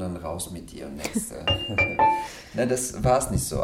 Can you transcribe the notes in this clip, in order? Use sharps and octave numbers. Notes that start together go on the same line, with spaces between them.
F7
D7
A5